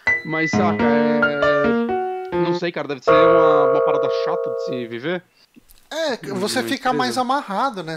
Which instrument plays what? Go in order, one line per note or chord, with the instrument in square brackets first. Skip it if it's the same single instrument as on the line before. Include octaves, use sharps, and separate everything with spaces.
[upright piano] B6
G#2
A#3
F6
D5
A#3
F#4
F3
[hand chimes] A#4 C5 E5 C#6 D#6 F6